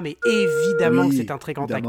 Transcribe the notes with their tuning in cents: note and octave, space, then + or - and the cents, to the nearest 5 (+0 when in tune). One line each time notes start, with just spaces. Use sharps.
A#4 +10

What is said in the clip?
Mais évidemment Oui, que c'est un très grand évidemment.